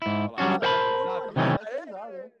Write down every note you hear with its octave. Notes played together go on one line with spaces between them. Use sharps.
G#2 E4
F#3 G3 C#4 D4 F#4
A#4 C5 D#5 F#5 A5 B5
C3 D#3 E3 F#3 A3 C#4